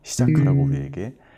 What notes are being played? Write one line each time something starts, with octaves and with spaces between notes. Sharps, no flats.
B2
D#3
C#3